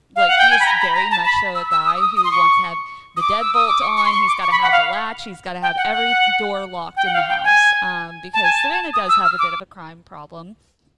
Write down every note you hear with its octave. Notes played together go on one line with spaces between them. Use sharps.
F5
F#5
G5
G#5
B5
A#5
B5
A#5
A5
B5
E6
E6
D#6
D6
D#6
D#6
C6
C#6
D#6
D6
E6
D#6
D6
C#6
C#6
C6
C#6
D6
C#6
B5
F#5
F5
G5
F#5
F#5
G5
F#5
F5
G5
G#5
A5
G#5
A5
D#6
E6
F6
D6